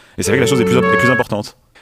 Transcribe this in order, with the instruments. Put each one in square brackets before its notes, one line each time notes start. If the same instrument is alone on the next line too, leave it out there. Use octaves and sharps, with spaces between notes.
[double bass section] F#2 F#3 [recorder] A4
[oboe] C#5